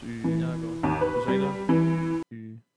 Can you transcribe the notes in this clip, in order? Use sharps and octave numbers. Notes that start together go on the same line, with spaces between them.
E3
D#2
B4
G3
E3